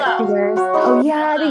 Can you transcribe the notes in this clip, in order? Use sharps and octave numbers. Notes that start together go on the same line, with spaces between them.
F#4 F5
F#3 F#4 C#5
G#3 D#4 E4 F#4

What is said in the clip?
that she wears. Oh yeah, yellow.